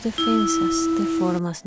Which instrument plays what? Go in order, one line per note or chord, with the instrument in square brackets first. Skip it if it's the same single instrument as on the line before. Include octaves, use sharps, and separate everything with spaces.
[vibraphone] E4